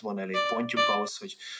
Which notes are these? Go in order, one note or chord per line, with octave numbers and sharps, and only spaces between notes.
D5
D5